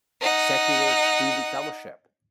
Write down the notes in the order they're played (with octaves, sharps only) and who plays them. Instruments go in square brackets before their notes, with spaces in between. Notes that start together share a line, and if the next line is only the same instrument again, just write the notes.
[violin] D#4 F#5